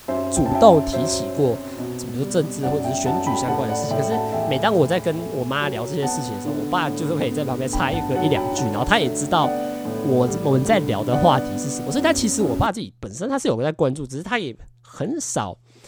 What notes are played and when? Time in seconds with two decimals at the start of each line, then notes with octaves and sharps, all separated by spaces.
0.08 F#2 C5 E5
0.36 G5
0.46 A5
0.51 F#2 E5 G5
0.93 F#3 C5 E5
1.36 C3
1.78 B2
2.21 G3
2.63 F#2 D5 F#5
2.84 E5 G5
3.06 F#2 F#5 A5
3.27 G5 B5
3.48 A2 F#5 A5
3.69 D5 F#5
3.91 A2 E5 G5
4.12 F#5 A5
4.32 E2 E5 G5
4.76 E2
5.18 A3
5.61 F#3
6.02 B3 F#5 A5
6.45 D3
6.88 A2
7.30 B3
7.73 G2 G5 B5
7.94 F#5 A5
8.15 F#3 F#5 A5
8.36 G5 B5
8.57 D3 F#5 A5
9.00 A3
9.33 G5
9.42 B3 D5 F#5
9.85 A2
10.27 G3
10.70 D3
11.12 B3 D5 F#5
11.55 B3
11.97 F#2
12.40 F#2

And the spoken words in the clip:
主动提起过，比如说政治或者是选举相关的事情。可是每当我在跟我妈聊这些事情的时候，我爸就是可以在旁边插一个一两句，然后他也知道我我们在聊的话题是什么，所以他其实我爸自己本身他是有在关注，只是他也很少